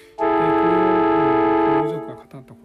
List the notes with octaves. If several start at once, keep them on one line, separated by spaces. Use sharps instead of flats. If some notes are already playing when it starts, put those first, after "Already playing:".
E4 G#4 A4